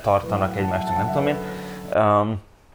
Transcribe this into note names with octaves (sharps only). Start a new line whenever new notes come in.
A2 F#3 B4
F#5
F#5
A2 F#3 A5
F#5
E5
A5
F#2 D3 F#3 F#5
E5
A4
B4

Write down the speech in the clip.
tartanak egymásnak, nem tudom én. Um,